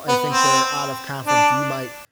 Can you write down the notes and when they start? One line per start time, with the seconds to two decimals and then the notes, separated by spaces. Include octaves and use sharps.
0.08 B3
0.32 C4
1.27 D4